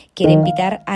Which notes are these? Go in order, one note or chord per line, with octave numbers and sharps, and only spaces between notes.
D#3
F5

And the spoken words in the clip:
quiere invitar a